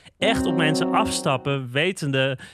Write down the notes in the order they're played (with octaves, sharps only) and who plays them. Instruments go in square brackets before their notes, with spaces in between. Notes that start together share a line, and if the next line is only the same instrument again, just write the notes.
[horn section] D#3 F3 F#3 [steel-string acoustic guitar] C4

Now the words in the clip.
echt op mensen afstappen, wetende